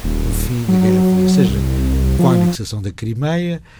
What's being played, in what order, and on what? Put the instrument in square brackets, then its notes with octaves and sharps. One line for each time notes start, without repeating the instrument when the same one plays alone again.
[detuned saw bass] D#1
F#3
C2
F3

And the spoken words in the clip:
no fim da Guerra Fria, seja com a anexação da Crimeia,